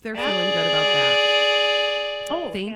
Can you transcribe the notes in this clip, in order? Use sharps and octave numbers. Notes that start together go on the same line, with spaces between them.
G#4 D5